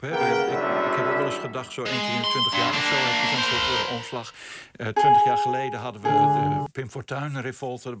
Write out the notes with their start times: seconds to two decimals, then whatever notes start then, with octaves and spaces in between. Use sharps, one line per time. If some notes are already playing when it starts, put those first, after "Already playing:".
0.11 C#3 A#3 B3 A#4 G5
0.50 F#1 F#2 D3 G3 E5
1.86 G#3
2.24 C6
2.53 G2
2.73 A#3 D4
3.35 A#4 C5
4.96 G#4
6.05 D3 G#4